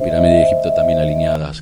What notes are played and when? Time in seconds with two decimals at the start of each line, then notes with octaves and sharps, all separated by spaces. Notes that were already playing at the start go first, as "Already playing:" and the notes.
Already playing: C5 E5
0.10 D#5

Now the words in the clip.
pirámides de Egipto también alineadas